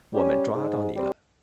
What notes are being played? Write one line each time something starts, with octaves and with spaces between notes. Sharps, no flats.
G3 C#4
G#2
G3 C4